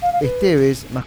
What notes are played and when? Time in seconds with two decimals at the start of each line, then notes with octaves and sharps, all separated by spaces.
0.02 F5
0.12 F5
0.22 B4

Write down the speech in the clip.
Esteves, más